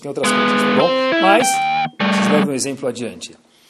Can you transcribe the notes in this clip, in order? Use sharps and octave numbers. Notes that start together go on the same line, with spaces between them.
G#3 B3
C4 C5
E4
D#2 G5
G3 A3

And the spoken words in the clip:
Tem outras coisas, tá bom? Mas, vocês levam um exemplo adiante.